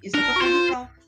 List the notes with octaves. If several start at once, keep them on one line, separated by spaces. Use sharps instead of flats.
D4 A#4
F#4
F4 C5
F4